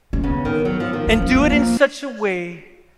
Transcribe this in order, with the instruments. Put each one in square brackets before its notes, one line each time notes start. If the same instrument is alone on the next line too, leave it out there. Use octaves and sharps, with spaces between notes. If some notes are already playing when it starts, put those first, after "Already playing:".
[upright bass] C#4
[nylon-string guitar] C#3 [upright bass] B3
[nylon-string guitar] D#3
F#3
F3
D#3
[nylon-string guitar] F3 [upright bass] C#4
[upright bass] C#4
B3
A#3